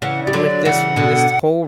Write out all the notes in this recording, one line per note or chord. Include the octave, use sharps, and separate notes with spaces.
C#3 E3 F#5
G3 D5
D3 F#3
D5
C#3 E3 F#5
B2 D3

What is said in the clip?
with this with this whole